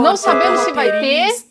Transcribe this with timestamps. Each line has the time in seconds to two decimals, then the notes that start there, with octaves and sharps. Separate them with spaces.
0.23 G#4 B4 E5 D6
0.85 D#5 G6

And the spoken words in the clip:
Não sabemos se vai ter.